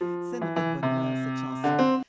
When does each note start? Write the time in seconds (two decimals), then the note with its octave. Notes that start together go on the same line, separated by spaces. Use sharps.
0.01 F3
0.41 E3
0.56 E3
0.83 C3
1.64 D3
1.79 C4